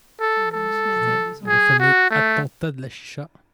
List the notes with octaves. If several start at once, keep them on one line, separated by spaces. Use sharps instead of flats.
A4
A4
G#4
F#4
A3